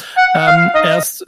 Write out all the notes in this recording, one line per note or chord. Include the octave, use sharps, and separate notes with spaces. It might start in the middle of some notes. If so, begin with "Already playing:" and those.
F#5
F5
D#5